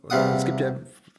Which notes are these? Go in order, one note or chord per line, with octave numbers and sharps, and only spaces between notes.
E2 C3 G3 F4 F#5 D#6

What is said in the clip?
und es gibt ja,